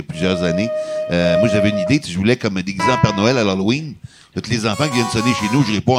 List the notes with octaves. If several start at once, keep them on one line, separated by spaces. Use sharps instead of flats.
D#5
D#5
E4
C#5
F#4 G4 B4
C#4
B3 A#4 C5
E3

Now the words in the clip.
a plusieurs années. Euh, moi, j'avais une idée. Je voulais comme me déguiser en Père Noël à l'Halloween. Tous les enfants qui viennent sonner chez nous, je réponds